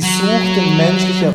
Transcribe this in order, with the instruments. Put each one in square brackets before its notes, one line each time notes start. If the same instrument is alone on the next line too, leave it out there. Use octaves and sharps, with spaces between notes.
[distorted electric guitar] F#3